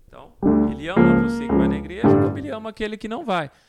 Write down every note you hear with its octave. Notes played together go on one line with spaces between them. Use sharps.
D2 D3 G3
C#2 C#3 F3 A#3
C#2 C#3 F3
A1 G2 D3 G3